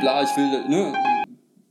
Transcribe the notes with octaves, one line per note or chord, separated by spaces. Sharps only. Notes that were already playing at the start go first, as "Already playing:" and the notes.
Already playing: G5 G#5
G5
G#5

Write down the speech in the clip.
bla, ich will, ne,